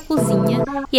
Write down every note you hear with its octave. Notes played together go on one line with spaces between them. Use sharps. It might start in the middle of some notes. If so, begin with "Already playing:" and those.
C3 E3 A3
C#4